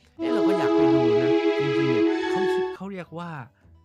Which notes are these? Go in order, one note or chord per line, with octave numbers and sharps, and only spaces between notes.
E4 G#4
F#4 A5 G#6